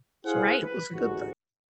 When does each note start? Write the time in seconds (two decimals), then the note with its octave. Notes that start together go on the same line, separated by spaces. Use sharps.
0.25 E4 G4 G#4 C5 F5 F#5
0.63 B4
0.95 A1 D2 G#2 F#4